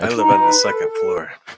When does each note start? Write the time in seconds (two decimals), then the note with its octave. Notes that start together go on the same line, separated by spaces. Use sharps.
0.16 D#4
0.40 B4
0.63 A4
0.86 A4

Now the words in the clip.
I live on the second floor.